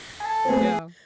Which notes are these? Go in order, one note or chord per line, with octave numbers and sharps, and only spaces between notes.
G#4
A4
C4
A3 B3 G#4